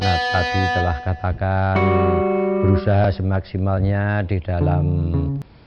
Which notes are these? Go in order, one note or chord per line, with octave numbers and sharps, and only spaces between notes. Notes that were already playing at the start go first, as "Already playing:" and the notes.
B3
G3 F#4
D3
C#3